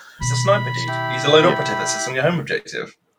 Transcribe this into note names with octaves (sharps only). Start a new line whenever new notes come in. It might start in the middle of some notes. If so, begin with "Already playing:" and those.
B2 D#3 B5
E4 G4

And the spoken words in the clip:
It's a sniper dude. He's a lone Yeah. operative that sits on your home objective.